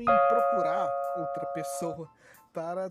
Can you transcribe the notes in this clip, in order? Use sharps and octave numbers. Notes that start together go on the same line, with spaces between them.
C#5 F5 D#6